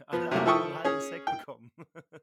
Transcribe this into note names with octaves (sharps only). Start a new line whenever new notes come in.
F3 B3
C3 F#3 A3 A#3
F3 E4 A4 G5 C#6 D#6
C#4 G#4
G5